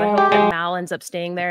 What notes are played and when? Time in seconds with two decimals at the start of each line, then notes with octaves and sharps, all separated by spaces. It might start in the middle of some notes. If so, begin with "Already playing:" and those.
Already playing: G#3
0.18 G4
0.32 G#3